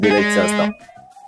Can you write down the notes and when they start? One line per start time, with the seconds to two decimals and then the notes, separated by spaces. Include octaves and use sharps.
0.04 A3
0.11 G#4
0.18 G#3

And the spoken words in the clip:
direcția asta.